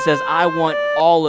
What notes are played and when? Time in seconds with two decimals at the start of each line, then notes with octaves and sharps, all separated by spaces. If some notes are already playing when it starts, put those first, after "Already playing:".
Already playing: C5
0.69 D5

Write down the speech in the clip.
says, I want all